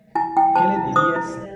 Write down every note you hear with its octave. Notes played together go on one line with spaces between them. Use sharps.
E4 G#5
E4 G5
C5 A5
E4
C5 D#6
E4